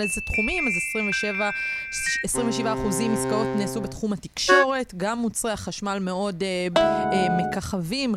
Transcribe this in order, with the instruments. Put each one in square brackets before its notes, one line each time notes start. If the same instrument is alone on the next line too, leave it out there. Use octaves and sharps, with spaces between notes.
[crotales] E7
D7
C7
E7
G6
D7
A#6
[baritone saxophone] C3
[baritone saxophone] F#4 [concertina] C#5
[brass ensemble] D2 G#3 F#5 [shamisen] E4